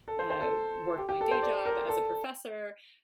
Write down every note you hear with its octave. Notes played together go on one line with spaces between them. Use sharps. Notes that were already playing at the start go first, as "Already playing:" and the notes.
A4
C5
C5
A4
G4
G4
A4
C5
D5
A#4
A4